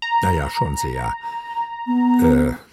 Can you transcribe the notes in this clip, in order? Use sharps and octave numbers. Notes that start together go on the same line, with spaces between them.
A#5
B3